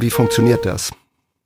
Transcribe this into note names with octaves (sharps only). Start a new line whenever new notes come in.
A#4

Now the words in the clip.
Wie funktioniert das?